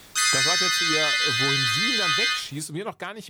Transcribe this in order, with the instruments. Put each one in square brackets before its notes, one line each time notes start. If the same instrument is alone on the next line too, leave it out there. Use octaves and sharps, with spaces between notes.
[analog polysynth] D#6 F#6 G6 A6 B6 C7